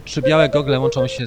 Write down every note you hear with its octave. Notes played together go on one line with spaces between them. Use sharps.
C5
E5
D5
A4
A#4
C5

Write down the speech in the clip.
czy białe gogle łączą się